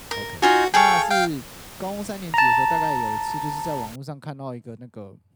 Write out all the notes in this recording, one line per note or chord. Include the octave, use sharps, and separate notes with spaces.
A#4
D#4 F4 F#4 G#5
G#4 A4 F5 G5 C#6
F5 G5
A5 A#5